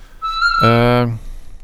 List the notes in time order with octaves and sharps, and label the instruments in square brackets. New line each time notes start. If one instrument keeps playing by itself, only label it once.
[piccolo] E6
F6
E6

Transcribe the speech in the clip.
Eh,